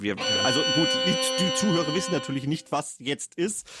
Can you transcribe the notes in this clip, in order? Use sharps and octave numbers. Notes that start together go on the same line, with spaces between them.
C4 F#6